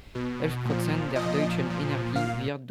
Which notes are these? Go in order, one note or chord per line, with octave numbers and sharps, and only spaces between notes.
B2
A#2 F3
A#2 F3 D#5
A#2 F3
A#2 F5